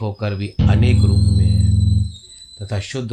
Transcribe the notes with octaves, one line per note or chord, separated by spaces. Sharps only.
E2 G#2 C3 E3